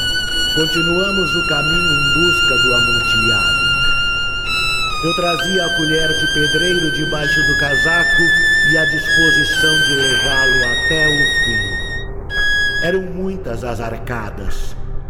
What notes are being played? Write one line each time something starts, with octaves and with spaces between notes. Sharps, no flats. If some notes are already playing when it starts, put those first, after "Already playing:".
Already playing: F#6
F#6
F6
E6
D#6
G6
G#6
A6
G#6
G6
G6
G#6
A#6
G#6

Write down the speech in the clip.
Continuamos o caminho em busca do amontilhado. Eu trazia a colher de pedreiro debaixo do casaco e a disposição de levá-lo até o fim. Eram muitas as arcadas.